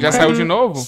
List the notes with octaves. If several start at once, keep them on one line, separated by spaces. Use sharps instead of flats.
B3
E4
A#3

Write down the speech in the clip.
Já mas- saiu de novo?